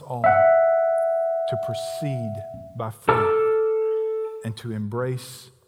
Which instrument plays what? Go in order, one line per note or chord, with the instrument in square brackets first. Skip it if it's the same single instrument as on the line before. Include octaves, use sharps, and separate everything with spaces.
[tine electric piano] E5 F#5
[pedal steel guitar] A4 A5 D6 E6 F6